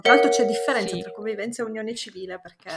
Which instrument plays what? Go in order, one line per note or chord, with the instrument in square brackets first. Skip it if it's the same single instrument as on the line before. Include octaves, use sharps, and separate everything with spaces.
[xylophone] A#4 C#5 E5 F#5 C#7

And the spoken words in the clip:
Tra l'altro c'è differenza sì. tra convivenza e unione civile perché...